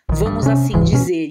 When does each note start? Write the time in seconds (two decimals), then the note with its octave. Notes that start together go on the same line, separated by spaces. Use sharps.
0.09 A#1 D#3
0.26 G2
0.43 C3 C#4
0.73 E1 C#2 G#2 E3
0.93 B2 C#4